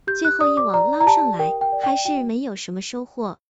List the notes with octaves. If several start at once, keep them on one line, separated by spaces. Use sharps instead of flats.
G4 G6
F#6
D5 D#6
D6
D5 A#5
A#5
G4 A5
A#4 G5
G5
D5
G5
F#4 G5